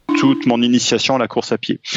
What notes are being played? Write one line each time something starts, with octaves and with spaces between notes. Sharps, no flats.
D4 E4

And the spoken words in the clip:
toute mon initiation à la course à pied.